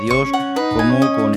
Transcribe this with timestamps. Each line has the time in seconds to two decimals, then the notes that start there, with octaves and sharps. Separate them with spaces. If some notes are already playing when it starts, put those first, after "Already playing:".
Already playing: C#5
0.10 C#6
0.22 C#4
0.33 F#5
0.56 D#4 B4
0.79 G#5
0.90 C#4
1.02 D#5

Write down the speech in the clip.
Dios como con